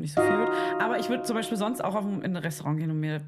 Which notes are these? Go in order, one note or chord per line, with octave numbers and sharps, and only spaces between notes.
D#4 F4 F#4 D#5 F5